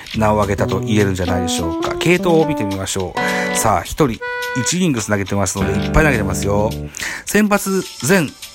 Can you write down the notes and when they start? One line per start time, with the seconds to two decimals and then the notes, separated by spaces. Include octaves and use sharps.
0.15 D2
0.58 B2
1.28 B3
1.63 E4
1.80 F4
2.19 G3
2.42 D4
3.17 D3 F#3 B3 C#5 A#5 B5
4.21 B4
5.61 D2 G3